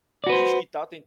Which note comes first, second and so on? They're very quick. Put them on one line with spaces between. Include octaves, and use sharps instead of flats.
D5 F#4 B4 C5